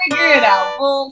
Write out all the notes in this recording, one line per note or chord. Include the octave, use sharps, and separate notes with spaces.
D4 B4 D5